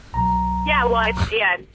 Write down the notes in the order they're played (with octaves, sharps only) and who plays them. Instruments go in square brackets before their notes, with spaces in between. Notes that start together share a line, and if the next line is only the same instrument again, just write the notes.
[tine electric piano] C2 B2 F#3 A#5